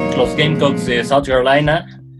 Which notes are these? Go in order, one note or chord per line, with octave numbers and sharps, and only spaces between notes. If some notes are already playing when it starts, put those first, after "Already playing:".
Already playing: A#2 F#3 A#3 D#4 C#5
A#2 F3 G#3 B3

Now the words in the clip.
Los Gamecocks de South Carolina